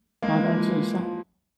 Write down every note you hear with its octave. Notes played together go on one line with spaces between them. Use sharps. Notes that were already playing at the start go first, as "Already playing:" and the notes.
G#3 A#3
E3
F3
E3
F3